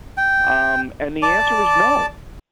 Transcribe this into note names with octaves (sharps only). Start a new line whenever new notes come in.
G5
D5 A5 D6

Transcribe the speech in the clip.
Um, and the answer is no.